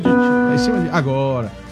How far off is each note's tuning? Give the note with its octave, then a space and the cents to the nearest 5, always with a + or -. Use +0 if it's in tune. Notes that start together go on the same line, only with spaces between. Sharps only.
B3 -10